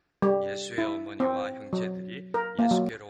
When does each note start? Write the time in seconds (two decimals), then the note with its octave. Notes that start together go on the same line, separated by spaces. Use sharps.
0.22 G3
0.78 E4
1.20 C4
1.73 F#3
2.34 A#4
2.59 A#3
2.71 F#3